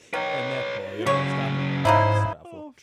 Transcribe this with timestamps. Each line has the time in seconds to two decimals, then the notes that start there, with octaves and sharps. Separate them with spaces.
0.14 D#3 B4 C#5
1.07 C#3 F#3 C#5
1.85 G#2 C#3 D#4 E4 C5